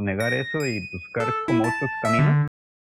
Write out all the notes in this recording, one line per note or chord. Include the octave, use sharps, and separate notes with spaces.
A#6
D#7
A4
E4
A5
E5
D3